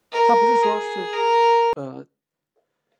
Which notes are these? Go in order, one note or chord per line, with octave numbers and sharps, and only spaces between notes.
A#4
G#4
A#4